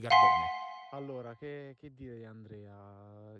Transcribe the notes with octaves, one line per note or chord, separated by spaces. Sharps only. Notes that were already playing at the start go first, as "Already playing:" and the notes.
F5 F#5 G#5 C6 B6 C7